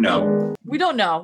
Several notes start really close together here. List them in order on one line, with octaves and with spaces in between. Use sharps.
B3 D4 D#3 G#3